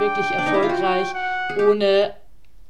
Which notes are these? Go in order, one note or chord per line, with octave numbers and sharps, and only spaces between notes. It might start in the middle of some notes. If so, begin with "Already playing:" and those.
Already playing: D4 G5
D4
D#4
E4
F4
F#4 G5
F#5
G#4
G4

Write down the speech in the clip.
wirklich erfolgreich, ohne